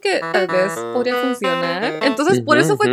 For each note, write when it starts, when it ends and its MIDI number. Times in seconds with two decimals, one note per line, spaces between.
0.22 0.31 52
0.34 0.43 66
0.49 0.72 52
0.76 1.03 46
1.11 1.32 59
1.44 1.62 60
1.62 1.75 60
1.82 1.97 51
2.01 2.15 57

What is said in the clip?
que tal vez podría funcionar. Entonces, por Ujú, eso fue ujú.